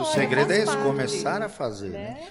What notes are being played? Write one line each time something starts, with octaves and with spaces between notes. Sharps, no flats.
D3 G#3 A3 G#4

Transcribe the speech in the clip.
E o segredo é esse, parte, começar a fazer, né?